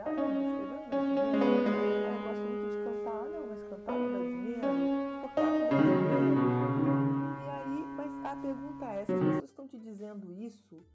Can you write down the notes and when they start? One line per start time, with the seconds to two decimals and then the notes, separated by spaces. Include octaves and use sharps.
0.06 D#4
0.18 C#4
0.92 C#4
1.17 C#4
1.34 G#3
1.41 B3
1.66 G#3
3.89 B3
4.63 C#4
5.37 D#4
5.71 C#3
5.79 D#3
5.87 F#3
6.12 C#3
6.36 B2
6.60 C#3
6.77 D#3
6.86 C#3
9.09 F#3
9.21 D#3